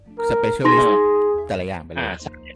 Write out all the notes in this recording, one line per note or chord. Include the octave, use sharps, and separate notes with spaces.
A#4
D#4 G#4 C6 A#6